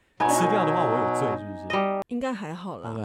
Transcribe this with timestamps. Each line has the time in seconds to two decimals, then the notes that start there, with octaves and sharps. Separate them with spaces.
0.20 B2 F#3 B3 D#4 G#5 D6
1.70 G3 D#5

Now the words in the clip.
吃掉的话我有罪是不是？应该还好啦。